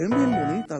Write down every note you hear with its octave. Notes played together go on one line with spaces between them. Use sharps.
A#1 B4
F#5